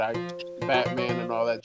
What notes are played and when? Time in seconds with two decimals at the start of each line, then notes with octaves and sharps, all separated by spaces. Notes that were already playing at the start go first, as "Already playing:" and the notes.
0.14 F3
0.62 F3
0.74 F#3
0.85 F3
0.97 F#3
1.09 F3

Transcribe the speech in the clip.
I Batman and all that